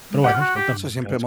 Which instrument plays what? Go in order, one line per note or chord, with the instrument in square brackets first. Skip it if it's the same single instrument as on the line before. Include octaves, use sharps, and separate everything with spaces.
[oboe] G4 [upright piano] F#5
[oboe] F4
F#4
G4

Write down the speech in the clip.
Però bueno, escolta'm. Siempre cadascú.